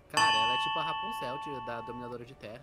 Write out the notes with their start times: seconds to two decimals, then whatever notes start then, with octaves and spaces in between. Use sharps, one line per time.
0.17 A5 C#6 A6 E7 F#7 G7